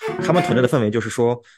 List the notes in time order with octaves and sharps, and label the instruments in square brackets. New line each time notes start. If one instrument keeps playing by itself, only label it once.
[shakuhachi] A4
[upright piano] F3 [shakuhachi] F#4
[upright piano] F#3
[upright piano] F3 [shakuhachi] F5
[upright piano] F#3